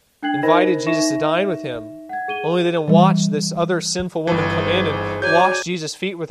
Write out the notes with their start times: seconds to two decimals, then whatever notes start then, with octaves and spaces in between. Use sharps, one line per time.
0.23 D4 G5 F#6 G#6 C7 F#7
0.43 D#4 A#4 C5 D#5 B5 A#6
0.86 D#4 E5 C#6 A#6 E7
2.09 F#5 G#6
2.28 G#4 D#7 G7
2.88 E3 G3
4.27 G1 E3
4.59 G#2
5.22 F#3 D5 G#5 G6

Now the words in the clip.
invited Jesus to dine with him, only they didn't watch this other sinful woman come in and wash Jesus' feet with